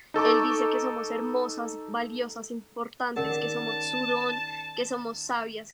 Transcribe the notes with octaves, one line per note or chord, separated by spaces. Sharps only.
D#4 A4 C#6 D6
D#3 C#4 G#4 A#4 D5 F#5 A5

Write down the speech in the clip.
Él dice que somos hermosas, valiosas, importantes, que somos su don, que somos sabias,